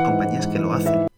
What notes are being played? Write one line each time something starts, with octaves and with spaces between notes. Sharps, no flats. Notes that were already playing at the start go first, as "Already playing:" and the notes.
Already playing: E3 F#5
G#2
E3
G#2
E3
G#2
E3 E5